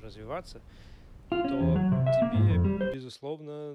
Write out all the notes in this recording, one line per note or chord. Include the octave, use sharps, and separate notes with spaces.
F4
C#4
E2
F#3
C3
E5
A#3
G#2
F2
G3
C5